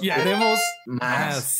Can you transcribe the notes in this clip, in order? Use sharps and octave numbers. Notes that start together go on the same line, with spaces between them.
A5
A#4
B4
G5
F5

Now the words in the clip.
Y haremos más.